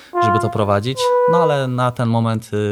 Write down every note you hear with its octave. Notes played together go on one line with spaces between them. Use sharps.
F4
B4